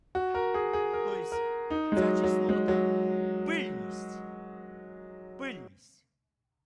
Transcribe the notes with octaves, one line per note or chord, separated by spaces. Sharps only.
F#4
A#4
G#4
G#4
A#4
A#4
D#4
G#3
F#3
F#3
G#3
F#3